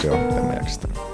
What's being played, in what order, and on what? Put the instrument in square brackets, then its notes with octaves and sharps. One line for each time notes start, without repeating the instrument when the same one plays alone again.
[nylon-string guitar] D2 A3 F#5 [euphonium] B3 [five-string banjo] A#4